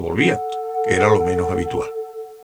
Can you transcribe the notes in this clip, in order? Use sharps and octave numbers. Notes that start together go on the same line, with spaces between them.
A4 F#5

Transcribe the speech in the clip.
volvían, que era lo menos habitual.